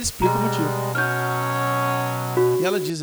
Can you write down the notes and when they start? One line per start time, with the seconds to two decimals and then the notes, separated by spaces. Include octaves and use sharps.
0.22 B2 G3 G#3 A#5
0.95 F#3 C#4 F6 G6
2.37 F#4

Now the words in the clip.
explica o motivo. E ela diz